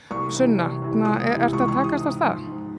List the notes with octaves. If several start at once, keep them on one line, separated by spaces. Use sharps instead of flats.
C2 C#6
C3 E3
C2
C3 E3
C#2 D#6
C3 E3
C#2 C#6
C#6
C3 E3
D#6
G#2
F3
G#2